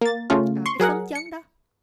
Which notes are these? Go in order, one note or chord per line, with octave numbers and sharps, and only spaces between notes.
A#3 A6
C#3 A3 C#4 F4
C6 C#6
F#3 G#4 A#4 F#5
C#7